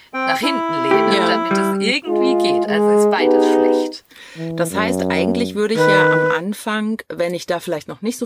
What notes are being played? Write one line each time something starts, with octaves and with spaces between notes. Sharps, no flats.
C4 G5
E4
A3 G4
G3
G#3 F4
G#3
B3 D#4 G4 G#4 B4
E3
F#2
D#3 B4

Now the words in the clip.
nach hinten lehnen, ja. damit es irgendwie geht. Also ist beides schlecht. Das heißt, eigentlich würde ich ja am Anfang, wenn ich da vielleicht noch nicht so